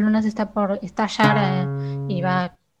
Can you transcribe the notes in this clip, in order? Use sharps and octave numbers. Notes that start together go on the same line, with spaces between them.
C#3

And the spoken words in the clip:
lunas está por estallar eh, y va